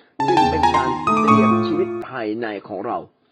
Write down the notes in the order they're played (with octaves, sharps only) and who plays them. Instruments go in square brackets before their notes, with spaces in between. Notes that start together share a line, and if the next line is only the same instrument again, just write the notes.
[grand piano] C#3 [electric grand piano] A5
[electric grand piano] G#5
G5 A5
[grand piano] E2
[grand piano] F4 [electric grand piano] G#5 A#5
[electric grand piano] A#5 C6
[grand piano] D#3
[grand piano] A3 [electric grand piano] D#6
[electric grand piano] D6
[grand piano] A2 [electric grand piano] C#6 D#6
[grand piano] F4
F4